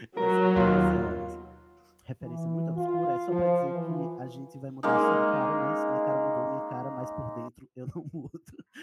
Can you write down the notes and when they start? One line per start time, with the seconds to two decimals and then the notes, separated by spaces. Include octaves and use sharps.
0.17 F#3 A#4
0.56 D#2 B2 F4
2.23 E3
2.76 F4
3.31 F3
3.73 E3
4.83 G#3 A#3 C#4 D#4